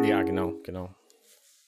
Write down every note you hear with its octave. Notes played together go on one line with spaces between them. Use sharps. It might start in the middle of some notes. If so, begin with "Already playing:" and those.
Already playing: C#4 E4 G#4